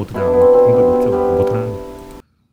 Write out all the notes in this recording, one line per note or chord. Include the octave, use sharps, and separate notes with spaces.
B2 E4
D4
B3
C4
B2 C4
B3
C3
G3 B3